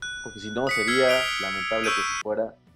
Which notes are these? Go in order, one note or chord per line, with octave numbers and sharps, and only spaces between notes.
F#6
D#6 B6 C#7
E6 F6 G#6 C7
B6 D7 F7 G7
C#6 E6 F#6 G6 D7 D#7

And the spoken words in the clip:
porque si no sería lamentable que se fuera